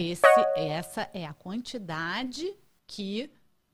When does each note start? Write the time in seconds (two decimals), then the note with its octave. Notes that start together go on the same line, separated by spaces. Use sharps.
0.24 C#5 D#5 F#5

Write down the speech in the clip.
esse, essa é a quantidade que